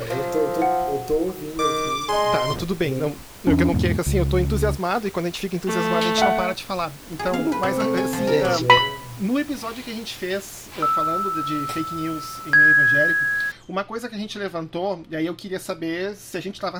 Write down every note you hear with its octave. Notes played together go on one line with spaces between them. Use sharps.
F3 F#3
F#5
D#3 D6
D4 D#4 G#4 C6
E2 C#4 D4
E2 G#2 B2
C#2
A3
E5 F#5
G#4
F5
B4
C3
A3
G#5
F3
A#4
A#3
B5
E6
G#6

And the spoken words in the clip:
Eu, tô, eu, tô, eu tô ouvindo aqui. Tá, não, tudo bem. Não, o que eu não quero, assim, eu tô entusiasmado e quando a gente fica entusiasmado a gente não para de falar. Então, mas assim, gente, um, é... no episódio que a gente fez uh, falando de, de, fake news em meio evangélico, uma coisa que a gente levantou, e aí eu queria saber se a gente estava